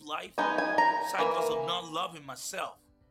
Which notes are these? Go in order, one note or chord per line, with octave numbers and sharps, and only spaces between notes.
G#3 B3 D#4 G#5
G#5
A#5
E3 A#3